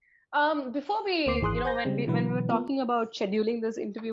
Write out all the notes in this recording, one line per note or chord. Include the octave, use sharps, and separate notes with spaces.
D2 A#3 C5 D6 C7
G#1 E3 G#4 C6 D#6 F#6
C5 G#5 G6 A#6
C#3 G3 G#3 C4
B2 D3 E3 F#3 B3 B4
A#3 B3 F4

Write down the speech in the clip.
Um, before we, you know, when we, when we were talking about scheduling this interview,